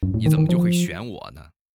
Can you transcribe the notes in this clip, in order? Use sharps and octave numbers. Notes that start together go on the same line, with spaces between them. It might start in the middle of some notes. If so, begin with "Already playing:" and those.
F#2
A2
D#3
D#3
F3